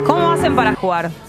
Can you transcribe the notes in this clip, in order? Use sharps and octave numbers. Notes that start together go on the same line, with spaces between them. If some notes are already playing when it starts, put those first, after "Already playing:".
Already playing: D3 G#4
F#3
F2